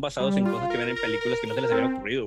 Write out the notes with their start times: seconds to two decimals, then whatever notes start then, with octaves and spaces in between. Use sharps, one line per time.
0.20 G3
0.45 F4
0.70 A#4
0.96 A#4
1.21 A#4
1.46 A#4
1.72 C4